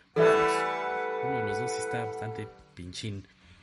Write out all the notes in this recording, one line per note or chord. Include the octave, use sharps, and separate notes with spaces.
E3 G3 A3 A4 B4 E5 F#5